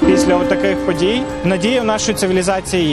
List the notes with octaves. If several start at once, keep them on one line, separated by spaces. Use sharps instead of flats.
C4 D4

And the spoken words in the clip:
після таких подій. Надія в нашій цивілізації